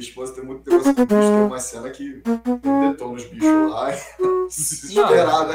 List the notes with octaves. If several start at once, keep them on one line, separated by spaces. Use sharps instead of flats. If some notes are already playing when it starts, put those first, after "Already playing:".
F4
C#4
B3
G#3
A#3
B3
C#4
D#4
F#4
G#4
A#4